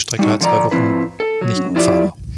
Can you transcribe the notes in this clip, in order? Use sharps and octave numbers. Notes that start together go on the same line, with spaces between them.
G3 D#4 F#4
D3 F3 D5 A#5
F3 C4 E4 B4
A4
F#3
E4 F4 G4 D5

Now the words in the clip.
Strecke halt zwei Wochen nicht oh, fahrbar.